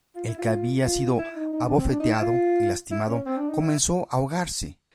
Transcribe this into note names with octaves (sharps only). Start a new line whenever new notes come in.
F4
E4
F4
F4
E4
D#4
D#4
D4
C4
D4
D#4
E4
F4
E4
C#4
C4
D4
D#4
E4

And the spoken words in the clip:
El que había sido abofeteado y lastimado comenzó a ahogarse,